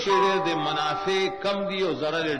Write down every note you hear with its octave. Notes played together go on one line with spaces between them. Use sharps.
G4 B5 C#6